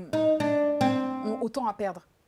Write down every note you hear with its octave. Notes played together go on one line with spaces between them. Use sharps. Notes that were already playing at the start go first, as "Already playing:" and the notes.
D#4
D4
C4